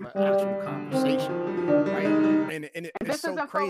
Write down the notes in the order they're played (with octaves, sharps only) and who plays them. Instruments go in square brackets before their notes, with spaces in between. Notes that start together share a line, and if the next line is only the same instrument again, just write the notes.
[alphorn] G3 [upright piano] G#3
[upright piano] G3
D3
[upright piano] D#3 [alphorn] C4
[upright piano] D#3
F3
G3
F3
[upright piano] D#3 [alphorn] D4
[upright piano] G3
G3
[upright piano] G#3 [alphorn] D#4
[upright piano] G3